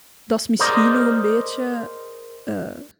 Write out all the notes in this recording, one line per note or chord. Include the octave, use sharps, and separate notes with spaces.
G#4 A#4 C5 D5 D#5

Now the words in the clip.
Dat is misschien nog een beetje eh,